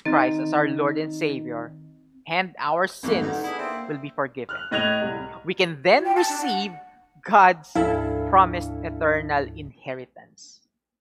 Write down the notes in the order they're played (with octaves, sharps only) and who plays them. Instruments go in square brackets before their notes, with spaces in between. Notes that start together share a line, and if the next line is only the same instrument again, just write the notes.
[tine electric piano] D#3 D#4 A6 [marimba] C4
[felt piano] G#1 F#2 [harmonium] D3 [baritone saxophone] E3 [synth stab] A3 A#3
[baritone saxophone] G2 [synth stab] D#4 [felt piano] F#5
[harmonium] B3 D4 G#4 [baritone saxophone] E4
[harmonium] A#3 E5 [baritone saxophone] C4
[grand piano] F6 F#6
A2 D#5 F#6 G#6 F7
C2
[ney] F#4
G5
A5
D4
F#5
[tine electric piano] D2 G#2 F3 [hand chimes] D4 [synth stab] E4 A4 [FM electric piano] F5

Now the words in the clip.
Christ as our Lord and Savior, and our sins will be forgiven. We can then receive God's promised eternal inheritance.